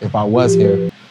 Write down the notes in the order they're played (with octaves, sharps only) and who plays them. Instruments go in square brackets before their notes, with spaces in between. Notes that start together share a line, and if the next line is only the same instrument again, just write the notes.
[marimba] A2
F4
F3 G4
B4
F3